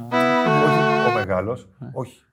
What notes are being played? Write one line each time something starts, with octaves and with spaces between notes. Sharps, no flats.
B3 E4
A3 F#4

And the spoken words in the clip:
Ο... Ναι. Όχι ο μεγάλος, όχι.